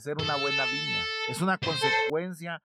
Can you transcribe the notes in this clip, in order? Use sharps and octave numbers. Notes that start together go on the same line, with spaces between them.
A4
C5
A4